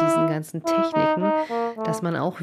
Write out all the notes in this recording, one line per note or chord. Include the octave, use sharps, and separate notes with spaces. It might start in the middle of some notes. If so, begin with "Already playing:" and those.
Already playing: E4
E4
D#4
D#4
A#3
A3